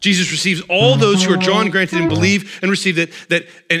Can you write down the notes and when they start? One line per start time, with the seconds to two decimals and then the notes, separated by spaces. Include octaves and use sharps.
0.80 C#3
1.14 F#3
1.93 E4
2.09 G#2